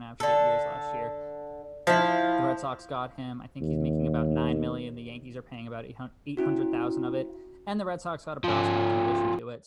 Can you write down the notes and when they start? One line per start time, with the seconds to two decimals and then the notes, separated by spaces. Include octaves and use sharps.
0.20 D3 A4
1.87 F3 E4 F5
3.61 D#2
6.37 C#4 E4 F#4
8.44 F3 C#4